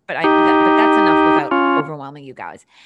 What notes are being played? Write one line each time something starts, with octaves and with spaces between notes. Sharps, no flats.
D#4 G4
C#4 F4